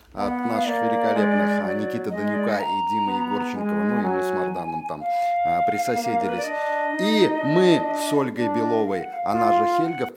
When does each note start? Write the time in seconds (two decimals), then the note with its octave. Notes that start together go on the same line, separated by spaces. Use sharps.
0.18 B3 F#5
0.30 F#5
0.42 F#5
0.54 F5
0.67 A#3 D5
1.14 G#3
1.62 F#3
2.11 G#3 D#5
2.23 D#5
2.34 D5
2.47 D#5
2.59 A#5
3.07 B3
3.56 G#3 G#5
4.03 F#3 G#5
5.00 F5
5.96 A#3
6.21 A#4
6.29 B4
6.37 D5
6.44 D4 D#5
6.93 D#4
7.40 D4
8.37 D4 D5
8.61 D#5
8.85 F5
8.99 F#5
9.13 F5
9.34 F4
9.82 F#5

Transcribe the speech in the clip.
от наших великолепных а, Никиты Данюка и Димы Егорченкова. Ну и мы с Марданом там а, присоседились. И мы с Ольгой Беловой, она же Хельга, в